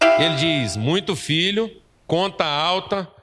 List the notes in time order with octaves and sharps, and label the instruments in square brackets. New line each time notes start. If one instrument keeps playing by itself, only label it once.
[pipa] E4 G4 E5 F5